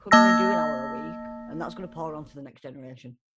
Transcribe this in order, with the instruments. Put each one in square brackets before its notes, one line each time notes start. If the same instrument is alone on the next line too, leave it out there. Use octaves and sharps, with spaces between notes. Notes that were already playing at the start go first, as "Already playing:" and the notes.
[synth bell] A#3 D#5 A5 E6 A#6